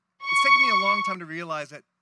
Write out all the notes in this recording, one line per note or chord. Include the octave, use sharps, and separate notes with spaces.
C#6